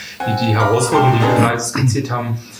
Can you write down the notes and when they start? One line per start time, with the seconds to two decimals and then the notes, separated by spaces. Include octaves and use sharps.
0.20 C4 F#5 G#5
0.60 A#5 B5 D6 F6
0.92 C#2 G5 A5 C6 F6
1.20 D4 D#4 G#4 A4 B4